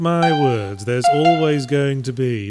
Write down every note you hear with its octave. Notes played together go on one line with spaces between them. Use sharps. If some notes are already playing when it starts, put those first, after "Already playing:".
G5
F5
F5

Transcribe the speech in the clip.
my words, there's always going to be